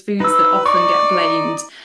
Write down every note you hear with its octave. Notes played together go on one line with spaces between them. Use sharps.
D#4 B4 E6
D#4 D5 C#6